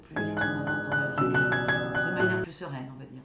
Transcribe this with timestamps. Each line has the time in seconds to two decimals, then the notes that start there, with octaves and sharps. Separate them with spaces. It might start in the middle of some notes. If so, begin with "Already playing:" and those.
0.16 G#2 E3 G#3 G#6
0.37 F#6
0.41 G#6
0.67 F#6
0.92 F#6
1.18 C#2 B2 F#3 E6
1.34 F#6
1.52 G#6
1.68 G#6
1.95 F#6
2.19 A2 F#3 F#6